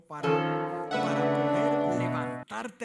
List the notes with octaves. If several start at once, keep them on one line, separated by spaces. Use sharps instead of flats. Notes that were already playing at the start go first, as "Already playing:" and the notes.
D#3 F3 C#4 A4
C#3 A3 D4 B4 E5 F#5
B2